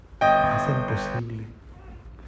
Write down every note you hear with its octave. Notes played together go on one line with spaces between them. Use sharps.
G1 D#5 G5
G1
G1
G1